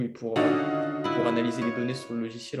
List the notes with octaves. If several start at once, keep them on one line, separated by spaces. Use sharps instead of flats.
D3 D#3 C#4 F4 F#4 D#5
E4 B4
C#5